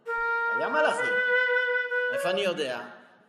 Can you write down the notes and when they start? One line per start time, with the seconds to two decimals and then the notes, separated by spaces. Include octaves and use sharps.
0.06 A#4
0.98 B4
1.89 B4
2.13 C#5